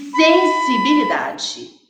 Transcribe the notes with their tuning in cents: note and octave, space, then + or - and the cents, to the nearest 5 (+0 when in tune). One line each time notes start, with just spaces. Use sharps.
B5 +20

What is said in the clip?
sensibilidade.